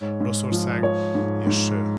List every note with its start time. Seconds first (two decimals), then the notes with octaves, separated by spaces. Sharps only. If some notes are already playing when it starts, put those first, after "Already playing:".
Already playing: G#2 C#5
0.21 G#2
0.52 F3
0.83 F3 C#5
1.15 G#2
1.47 G#2